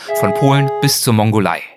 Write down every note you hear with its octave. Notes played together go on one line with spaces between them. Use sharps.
G#4 E5